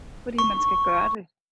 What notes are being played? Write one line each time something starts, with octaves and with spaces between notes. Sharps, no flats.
C#6